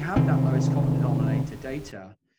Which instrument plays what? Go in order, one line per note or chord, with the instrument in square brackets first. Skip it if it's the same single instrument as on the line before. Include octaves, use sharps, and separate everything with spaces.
[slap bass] C3 D#3 E3 C4